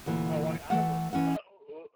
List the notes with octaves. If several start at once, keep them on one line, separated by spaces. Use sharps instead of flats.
D2 A#2 E3
E3 A3 F#5
E3 C#4 E4 F#5